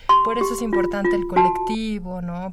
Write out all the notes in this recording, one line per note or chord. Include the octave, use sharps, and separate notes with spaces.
G4 C6
G4
F4
F4
F#4 A5